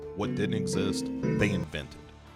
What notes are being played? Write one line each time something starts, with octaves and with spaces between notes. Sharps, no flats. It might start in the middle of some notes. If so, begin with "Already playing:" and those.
Already playing: A4
C#3 F#3 B3
E3 A3 C4 A#4
C3 D#3 F#3 A3 B4
C5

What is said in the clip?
What didn't exist, they invented.